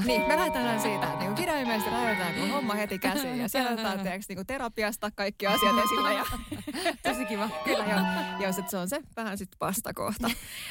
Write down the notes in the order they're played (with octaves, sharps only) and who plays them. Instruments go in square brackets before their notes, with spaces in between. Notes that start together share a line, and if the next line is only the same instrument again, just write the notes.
[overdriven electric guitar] F#3 [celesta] D#5 A#5 D7
[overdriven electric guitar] C#3 [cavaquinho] G4 A4 B4
[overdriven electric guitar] F#3 A#4 [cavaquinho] G#5 A5 B5
[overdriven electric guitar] G3 [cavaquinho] G4 C5 A#5 [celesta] F#6 A#6 C#7
[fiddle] C6 [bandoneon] D#6
[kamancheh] G#4 A5 [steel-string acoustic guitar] D#5
[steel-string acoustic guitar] D#5 [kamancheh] G5 C#6
[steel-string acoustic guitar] F#3 E5 A#5 [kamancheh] A5 F#6
[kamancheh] F5 B5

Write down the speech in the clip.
Niin, me lähdetään siitä, että niinku kirjaimellisesti räjäytetään kun homma heti käsiin ja siellä otetaan tiedätkö, niinku terapiasta kaikki asiat esille. Ja Tosi kiva. Kyllä joo. Jos et se on se vähän sitten vastakohta.